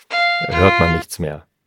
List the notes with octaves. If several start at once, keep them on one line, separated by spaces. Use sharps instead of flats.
F5
F4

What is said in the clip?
hört man nichts mehr.